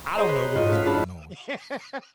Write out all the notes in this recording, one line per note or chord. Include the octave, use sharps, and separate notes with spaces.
G#4 C5 C#5 D#5 A#5
B4
G#2 F4 F#4 C#5 D#5
A3 C#4 F5 B6
D4 E4 F#4 C#5 A5 B5